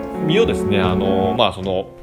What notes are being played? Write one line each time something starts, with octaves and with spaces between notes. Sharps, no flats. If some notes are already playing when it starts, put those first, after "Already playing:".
Already playing: A3 C#4
F#3
A3
F#3
A3
C#4 F#4